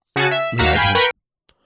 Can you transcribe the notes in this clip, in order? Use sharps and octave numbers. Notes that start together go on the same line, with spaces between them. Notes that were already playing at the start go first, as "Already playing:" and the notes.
C#3 F#4 F#5 G#5 A5
E5
D#2 F#4 F5 A#5 B6 E7
F5 G5 G#5 B5
A#4 B4 G5 B5 C#6